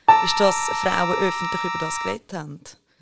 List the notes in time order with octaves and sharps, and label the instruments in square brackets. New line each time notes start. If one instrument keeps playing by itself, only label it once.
[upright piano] A5 [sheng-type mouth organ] A#5 D6 E6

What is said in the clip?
ist, dass Frauen öffentlich über das geredet haben.